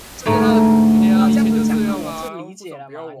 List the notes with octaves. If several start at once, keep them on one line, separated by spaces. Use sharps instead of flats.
D2 G#2 A3